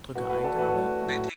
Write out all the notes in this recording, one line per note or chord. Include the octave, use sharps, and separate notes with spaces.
A2 A3 F#4 B4
F#4 B4
A4 D5
A2 A3 F#4 B4
A2 F#3 A3